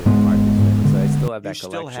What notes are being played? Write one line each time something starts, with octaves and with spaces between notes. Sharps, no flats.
G#2 G#3 B3
G#1
G#2
D3